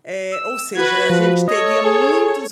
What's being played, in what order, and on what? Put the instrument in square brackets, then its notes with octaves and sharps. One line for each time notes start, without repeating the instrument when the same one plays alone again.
[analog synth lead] E6
[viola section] F#4 B4 [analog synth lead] G#6
[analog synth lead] F3
[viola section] A4 C#5 [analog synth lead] D#5
[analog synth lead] G#4